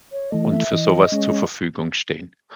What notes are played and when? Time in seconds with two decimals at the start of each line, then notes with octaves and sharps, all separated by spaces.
0.12 C#5
0.31 E3 A3 D#5
0.52 E5
0.72 E3 D#5
1.12 G#3 C#4